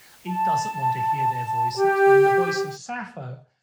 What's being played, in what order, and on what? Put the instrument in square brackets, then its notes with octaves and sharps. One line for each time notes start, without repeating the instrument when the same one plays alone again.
[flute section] A5
G4